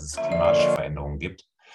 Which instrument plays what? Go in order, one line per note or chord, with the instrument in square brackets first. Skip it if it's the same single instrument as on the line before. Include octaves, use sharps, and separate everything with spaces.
[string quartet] D3 F3 A#3 C#4 F4 [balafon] E5
[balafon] D5
D5
D#5